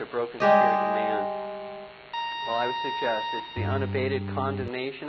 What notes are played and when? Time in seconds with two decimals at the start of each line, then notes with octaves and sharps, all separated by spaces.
0.40 G3 G#3 G4 D#5
2.14 A#5
3.57 G2